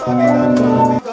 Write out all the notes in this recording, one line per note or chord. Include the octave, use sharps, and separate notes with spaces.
B2 F#5
E5
D4
A5
B2
A3
B2